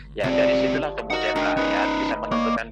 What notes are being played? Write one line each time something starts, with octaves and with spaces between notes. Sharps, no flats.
C#2 F3 G3 G#3 C4
D#4 F#4 A#4 F#5
C4 D4 F#4 A#4 G5
C#4 D#4 G#4 B4
A#3 C#5 D5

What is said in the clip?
Ya dari situlah kemudian rakyat bisa menentukan